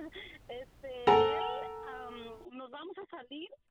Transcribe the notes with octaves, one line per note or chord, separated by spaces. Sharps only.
A4 A#4 F#5 G#5 A#5